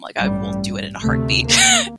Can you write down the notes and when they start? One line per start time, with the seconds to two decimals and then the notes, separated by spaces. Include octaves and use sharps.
0.19 A1 G2 G3
1.02 D2 C3 A3
1.44 A#3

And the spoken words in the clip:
like I will do it in a heartbeat.